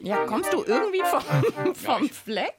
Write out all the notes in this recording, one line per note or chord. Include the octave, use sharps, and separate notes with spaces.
D#4 G4 A#4
D#4 G4 D5
C4 G4 A#4 F5
D4 F4 C5 F5
A#3 D4 G4 C5 F5
G3 D4 G4